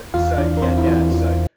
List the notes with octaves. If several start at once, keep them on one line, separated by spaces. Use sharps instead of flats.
E2 F4 F5
E3 D4 D5
A#4
E2 C4 C5
E4
E3 F4
E2 F4